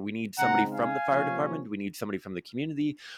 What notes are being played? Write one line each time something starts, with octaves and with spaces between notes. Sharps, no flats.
C#3 G#3 C4 D#4 F#5 A#5
F5 G#5
C3 F3 A#3 C#4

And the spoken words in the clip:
We need somebody from the fire department. Do we need somebody from the community?